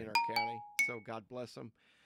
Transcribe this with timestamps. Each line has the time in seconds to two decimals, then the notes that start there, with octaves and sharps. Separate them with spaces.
0.15 A#5
0.36 G#5
0.79 C#7